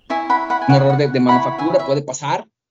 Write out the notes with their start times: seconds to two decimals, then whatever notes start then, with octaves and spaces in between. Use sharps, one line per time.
0.10 E4 C#5 E5 G#5
0.30 F#5 B5
0.50 F#5 B5
0.62 G#5
0.69 F#4 C#5 F#5
0.90 F#5
1.29 E4 C#5 F#5 B5
1.58 E5 G#5
1.79 E5